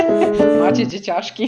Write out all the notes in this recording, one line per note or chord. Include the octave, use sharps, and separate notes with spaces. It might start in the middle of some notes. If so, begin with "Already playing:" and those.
Already playing: E4
G#3
G#3
A3 D4
A3
B2